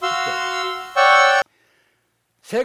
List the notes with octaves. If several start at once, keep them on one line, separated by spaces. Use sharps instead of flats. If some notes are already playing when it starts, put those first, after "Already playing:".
F#4 F5 C6 E6
C#5 D5 F#5 G5 C#6 E6